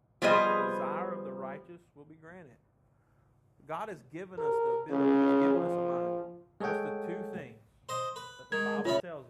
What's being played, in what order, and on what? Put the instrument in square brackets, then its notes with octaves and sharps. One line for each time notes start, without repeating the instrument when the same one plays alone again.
[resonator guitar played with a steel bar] F3 G3 B3 G#4 C5 D#5
[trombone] A#4
C#3
F3
[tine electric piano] G#3 G#4 A4 C#5 F#5 G5
[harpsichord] C5 D#5
B4
[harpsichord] D#3 [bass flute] G#3 [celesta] G#6
[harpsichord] C#3 C#4 B5 [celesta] F4 E5 [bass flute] C#5